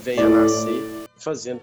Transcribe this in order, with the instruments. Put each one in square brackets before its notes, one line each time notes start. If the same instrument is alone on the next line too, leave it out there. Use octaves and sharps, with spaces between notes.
[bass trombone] A2 [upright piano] D5